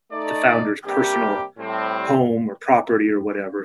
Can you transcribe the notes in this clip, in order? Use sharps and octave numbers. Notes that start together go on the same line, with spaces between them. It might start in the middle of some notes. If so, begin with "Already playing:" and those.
A3 D#4 A4 D5
C3 G3 A#3 D4 G4
A2 G3 C4